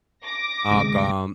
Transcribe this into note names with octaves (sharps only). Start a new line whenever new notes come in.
D6 A#6
D2 C3 G#3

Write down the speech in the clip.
aga